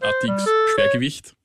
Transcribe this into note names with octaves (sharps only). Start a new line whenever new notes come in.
C5
G3
A4
C#5